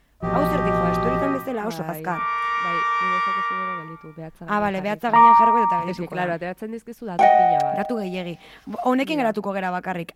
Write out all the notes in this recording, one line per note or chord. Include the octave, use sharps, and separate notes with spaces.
A1 B2 F3 G4 D#5
A3 A#4 D6
A#5 D6
D#5 F#5 G5